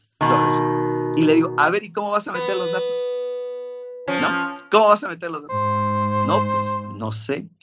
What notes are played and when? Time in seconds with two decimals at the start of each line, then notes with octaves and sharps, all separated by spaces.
0.21 B2 D#3
2.34 B3
4.08 F3 C#4
5.50 G#2 C5